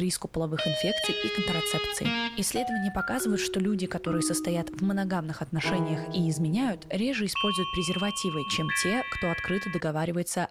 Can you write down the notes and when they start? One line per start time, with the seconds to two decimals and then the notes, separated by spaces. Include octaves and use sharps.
0.59 D#5
1.04 G#4
2.05 A#3
2.56 F#5
2.71 A6
2.99 F6
3.20 F#4
4.06 D#4
5.64 D#3 E3 G#4
7.35 C#6 E7 F7 G7
8.69 G#6 A6 B6 D7 E7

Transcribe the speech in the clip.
риску половых инфекций и контрацепции. Исследования показывают, что люди, которые состоят в моногамных отношениях и изменяют, реже используют презервативы, чем те, кто открыто договаривается